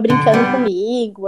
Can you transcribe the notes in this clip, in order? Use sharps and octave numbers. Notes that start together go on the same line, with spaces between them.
D3
G3 B3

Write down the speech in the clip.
brincando comigo,